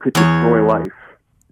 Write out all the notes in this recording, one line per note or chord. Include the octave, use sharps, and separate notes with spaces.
E2 C#5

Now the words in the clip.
could destroy life,